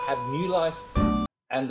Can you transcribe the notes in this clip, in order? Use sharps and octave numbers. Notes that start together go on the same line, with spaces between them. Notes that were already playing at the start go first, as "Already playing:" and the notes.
Already playing: B4
B1 B2 A3 D4 D5